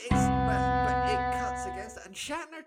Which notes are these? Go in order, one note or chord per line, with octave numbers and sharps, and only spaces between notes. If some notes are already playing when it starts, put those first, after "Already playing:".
C2 F2 B3